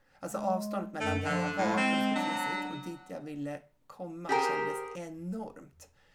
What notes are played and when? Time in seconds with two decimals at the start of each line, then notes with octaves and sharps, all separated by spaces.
0.27 G#3
1.00 F#2 A3
1.25 D3 F3
1.58 A2 G#3
1.77 C4
2.15 F#3 D4
4.29 G4 G#4 A#4 C5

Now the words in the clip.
Alltså avståndet mellan där jag var kunskapsmässigt och dit jag ville komma kändes enormt.